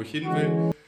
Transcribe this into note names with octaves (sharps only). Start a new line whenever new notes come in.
E3 G#3 C#4 F#4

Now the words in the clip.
ich hin will,